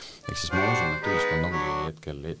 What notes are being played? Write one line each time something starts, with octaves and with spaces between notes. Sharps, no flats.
D5
D4 F#4 G4 C5
G#3 B3 D#4 B5
F#3 D4